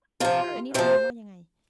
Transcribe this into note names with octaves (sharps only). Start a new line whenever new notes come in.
C3 F3 F4
C3 F3 C5